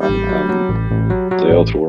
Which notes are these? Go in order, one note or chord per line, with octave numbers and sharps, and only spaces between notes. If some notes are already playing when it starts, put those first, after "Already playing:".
Already playing: G3
A1
F#3
F#3
A1
A1
F#3
F#3
A1